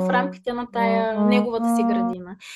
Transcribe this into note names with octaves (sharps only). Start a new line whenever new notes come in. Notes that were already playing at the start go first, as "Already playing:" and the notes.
Already playing: F#3
G3
G#3
A#3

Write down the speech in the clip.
в рамките на тая неговата си градина.